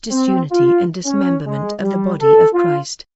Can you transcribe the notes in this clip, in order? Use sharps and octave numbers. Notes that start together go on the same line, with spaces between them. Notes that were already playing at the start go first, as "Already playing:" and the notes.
C4
F4
C#4
G#3
G3
A4
F4